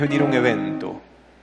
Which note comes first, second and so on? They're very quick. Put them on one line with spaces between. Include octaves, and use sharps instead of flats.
C#4 D#4 D#3 C4